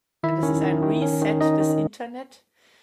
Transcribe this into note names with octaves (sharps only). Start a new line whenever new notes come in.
D#3 E4 E5
D#3 C#4 C#5
D#3
D#3
C#4
D#3
D#3 D#4 D#5
D#3